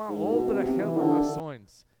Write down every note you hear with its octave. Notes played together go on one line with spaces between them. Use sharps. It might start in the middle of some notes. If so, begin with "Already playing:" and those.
G#2
B2
C3
C3
E3
D#3
D3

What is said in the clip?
há outras revelações